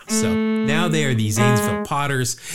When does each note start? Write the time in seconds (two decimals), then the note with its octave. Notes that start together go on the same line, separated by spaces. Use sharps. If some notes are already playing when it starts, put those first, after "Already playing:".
0.08 A3
1.37 G#3